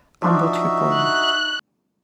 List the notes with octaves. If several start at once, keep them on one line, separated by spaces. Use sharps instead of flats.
F3 D4 D#4 F#4 E5
F#6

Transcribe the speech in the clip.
aan bod gekomen.